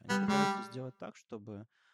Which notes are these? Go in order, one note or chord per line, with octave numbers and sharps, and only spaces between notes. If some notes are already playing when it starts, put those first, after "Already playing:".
G3 B3
G3 G#3